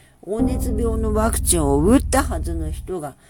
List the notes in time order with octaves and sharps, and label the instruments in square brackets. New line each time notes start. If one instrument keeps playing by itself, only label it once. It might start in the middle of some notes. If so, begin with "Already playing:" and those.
[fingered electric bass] D#1 A#1 G3 C4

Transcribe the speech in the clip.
黄熱病のワクチンを打ったはずの人が